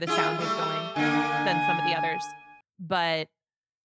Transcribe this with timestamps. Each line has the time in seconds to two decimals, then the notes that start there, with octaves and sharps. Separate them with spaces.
0.07 E4 F4 G#4
0.38 G3 A3
0.96 D3 A#3 G#5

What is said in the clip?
the sound was going than some of the others. But